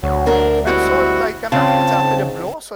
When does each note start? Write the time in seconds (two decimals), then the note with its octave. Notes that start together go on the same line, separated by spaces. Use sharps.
0.03 D2 F#3
0.26 C4 D4 A#4
0.67 G3 G#3 C4 E4 F#4
1.52 C#3 C4 F4 A5
2.01 G#2